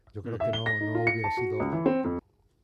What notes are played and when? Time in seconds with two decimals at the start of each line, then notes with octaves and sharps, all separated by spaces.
0.40 E5
0.53 G7
0.66 A#6
0.81 D#4
0.95 F4
1.07 C#7
1.24 A5
1.37 F#4
1.60 C#2
1.73 E3
1.86 C4
2.04 F2